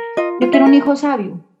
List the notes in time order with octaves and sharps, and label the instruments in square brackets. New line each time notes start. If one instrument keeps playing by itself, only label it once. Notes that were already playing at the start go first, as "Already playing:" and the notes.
Already playing: [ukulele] A#4
F4 D#5
F4
E5
A#4